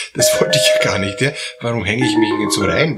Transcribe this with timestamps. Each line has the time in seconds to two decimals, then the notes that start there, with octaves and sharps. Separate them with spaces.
0.20 D#5
0.36 C5
0.50 D#5
0.65 D#5
0.80 B4
2.01 D#4
2.16 E4
2.31 F#4
2.47 G4
2.61 B4